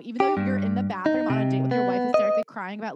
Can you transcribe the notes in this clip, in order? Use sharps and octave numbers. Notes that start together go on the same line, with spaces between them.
G4
G2
D#4
C3
B3
D#5